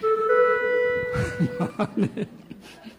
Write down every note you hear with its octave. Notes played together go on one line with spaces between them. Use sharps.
A4
A4
B4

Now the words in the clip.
まあね